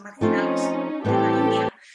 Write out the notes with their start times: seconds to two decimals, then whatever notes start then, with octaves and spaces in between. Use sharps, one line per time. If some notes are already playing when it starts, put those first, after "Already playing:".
0.21 F3 A3 C4 C#4 D#4 F4
1.05 A2 E3 G3 C4 G4 A4